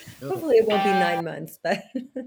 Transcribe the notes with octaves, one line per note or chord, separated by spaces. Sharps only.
G4 D5 G5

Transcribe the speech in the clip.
it'll- Hopefully, it won't be nine months, but